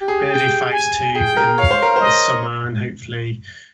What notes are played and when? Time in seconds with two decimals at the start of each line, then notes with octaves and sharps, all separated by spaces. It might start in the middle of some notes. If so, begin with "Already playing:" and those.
Already playing: G4
0.08 G#4
0.29 G5
0.72 G#5
1.15 G#4 G5
1.37 A#4
1.58 C#5 F5
1.71 C5
1.82 A#4
1.96 C5 D#5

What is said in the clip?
I'm going to do phase two in the summer, and hopefully.